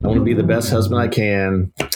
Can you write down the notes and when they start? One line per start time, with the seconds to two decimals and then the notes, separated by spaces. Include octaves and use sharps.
0.01 D1 B2 D#3
0.15 G#2 B2 C4
0.27 E3
0.68 G2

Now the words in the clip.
I want to be the best husband I can,